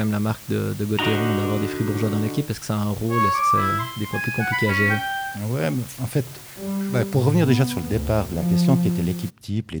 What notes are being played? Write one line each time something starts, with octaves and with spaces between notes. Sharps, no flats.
D3 D4 D#4 F#4 A#5
C#5
D6
E4
C6
G#5
F#5
B5
C#4
G5
G3
A2
B3
D2
F3